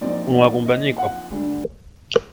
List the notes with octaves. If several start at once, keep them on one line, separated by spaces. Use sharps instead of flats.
A#1 A#2 F#3 C4 D#4 D5
D5
D#5
F#5
D2 D3 G3 D4